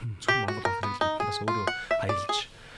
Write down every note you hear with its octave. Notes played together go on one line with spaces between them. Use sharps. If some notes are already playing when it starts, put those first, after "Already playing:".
G4
F#4
A#4
B3
D#4
G#4
F4
F#5
E5
D5
G#4